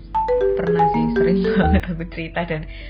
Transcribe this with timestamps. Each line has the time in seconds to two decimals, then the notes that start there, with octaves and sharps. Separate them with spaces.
0.15 A5
0.28 B4
0.41 G4
0.67 G#4
0.79 G#5
0.94 A#3
1.16 G4
1.44 A4
1.63 D#2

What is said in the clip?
Pernah sih sering banget aku cerita dan